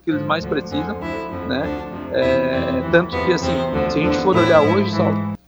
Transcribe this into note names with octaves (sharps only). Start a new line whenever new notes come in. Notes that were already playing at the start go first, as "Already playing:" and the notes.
G#2 F3
D2 D3 F3
F2 D3 F3 G#4
D2 D3 F3 E4
F2 D3 F3
D2 D3 F3 D4
F2 C3 F3
E2 B2 E4
F2 E3 C4
D2 C3 E3
E2 C3 F3 B3
E2 C3 F3 C4
D2 D3 F3
E2 D3 F3 D4
A2 F3 E4
G#2 F3
G#2 E3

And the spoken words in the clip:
que eles mais precisam, né? É, tanto que, assim, se a gente for olhar hoje, Saulo,